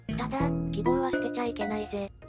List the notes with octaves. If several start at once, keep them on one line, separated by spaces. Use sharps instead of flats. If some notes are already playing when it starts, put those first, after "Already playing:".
A1 D#3 A3
E1 E3 C#4
F4
D4 C5 D#5
F5 F#5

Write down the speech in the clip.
ただ、希望は捨てちゃいけないぜ。